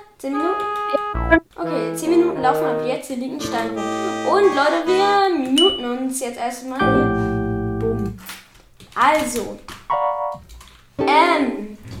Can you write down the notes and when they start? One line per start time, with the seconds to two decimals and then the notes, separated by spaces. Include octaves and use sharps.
0.34 G#4
1.14 A#1 E4
1.64 E3
2.03 D#2
2.34 D#3
3.39 A2 F3 D4
3.77 G4 D#5
4.41 G4 G#4 C#6
4.86 D#2 B4 D#5
5.58 F#7
6.80 A#1 A2 G4 F#5 D6 G6
9.90 D5 F5 F#5 A#5 B5 C#6
10.99 C#4 D#4 G4 A4